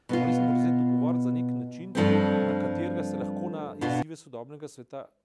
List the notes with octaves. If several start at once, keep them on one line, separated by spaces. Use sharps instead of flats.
B2 B3 F4
G2 F3 A3 C4
B2 B3 D4 F4